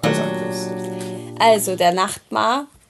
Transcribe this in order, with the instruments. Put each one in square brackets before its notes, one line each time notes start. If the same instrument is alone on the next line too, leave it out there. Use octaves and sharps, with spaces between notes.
[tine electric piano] A#2 D4 G4 [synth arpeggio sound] D#3 A3 [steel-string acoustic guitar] F#3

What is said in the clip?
alles andere ist richtig. Also, der Nachtmar.